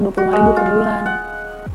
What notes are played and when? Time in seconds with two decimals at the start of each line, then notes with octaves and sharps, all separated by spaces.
0.17 F#4
0.33 G#3
0.56 F4
1.06 F#5